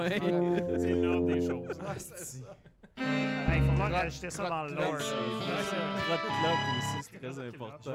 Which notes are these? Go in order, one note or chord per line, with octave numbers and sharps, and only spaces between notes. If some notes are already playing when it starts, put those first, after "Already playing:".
F3
F2
D3 G#3 C4
C#2 D#3
A3 D5
G3 E5
E4 D5
G#2 C#3 G#5 B5